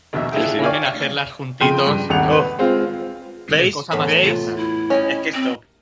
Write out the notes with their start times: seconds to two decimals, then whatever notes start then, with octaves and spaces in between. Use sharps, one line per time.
0.13 A#1 D#2 B2 E5
0.32 D4 E4 F4 G#4 E5 G5
0.64 C#5 D5 F5 G5 G#5
1.60 F2 C#3 G5 C6 D#7
1.86 G2
2.09 D#1 G#1 F#5 F7
2.30 B4
2.58 G#3 C4 F4
3.91 E2 A2 B5
4.24 F4
4.57 E4
4.90 C#4 D#5 G5 G#5
5.34 C4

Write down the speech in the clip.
Que Sí, se sí. ponen a hacerlas juntitos. Oh, ¿Veis? cosa más ¿Veis? tierna. Es que es top.